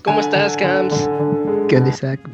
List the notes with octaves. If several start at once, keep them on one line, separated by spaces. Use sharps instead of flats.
D3 G#5
D3
D3
D3
D3
G#3
B2